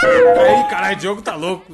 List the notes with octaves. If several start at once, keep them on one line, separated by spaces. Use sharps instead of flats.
C5
B4
F5
C5
G#5